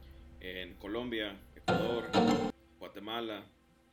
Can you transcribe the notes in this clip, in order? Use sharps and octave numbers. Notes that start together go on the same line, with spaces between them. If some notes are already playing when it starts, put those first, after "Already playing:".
F2 B2 F4
F#3 A#3 C4 D#4 A4
D3 C4 C6